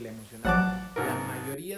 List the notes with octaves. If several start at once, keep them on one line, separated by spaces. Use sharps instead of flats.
A1 F3 F#3 F#5 A5 D6
B1 G#2 A#4